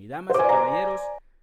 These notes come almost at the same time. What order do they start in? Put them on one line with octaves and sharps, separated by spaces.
C5 D6 G#5 D5 A#5